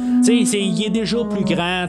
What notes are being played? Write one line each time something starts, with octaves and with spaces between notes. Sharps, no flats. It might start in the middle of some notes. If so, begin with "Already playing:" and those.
Already playing: B3
A3
G#3
F#3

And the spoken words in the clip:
Tu sais, il est déjà plus grand.